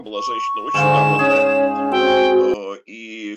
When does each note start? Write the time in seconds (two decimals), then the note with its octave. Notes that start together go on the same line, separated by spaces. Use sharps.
0.15 C#6
0.74 G#2 D3 F4 F5 E7
1.19 C#4 G#4 C#5
1.92 C4 F#4 G5